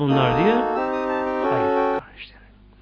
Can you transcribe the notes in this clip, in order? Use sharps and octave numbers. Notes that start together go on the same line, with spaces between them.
A#3 D#4 F#4 A4 D#6
C4 D#4 G4 E6
D#6
A5
G5
C#4 F#4 A4
G5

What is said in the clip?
bunlar diyor. Hayır kardeşlerim.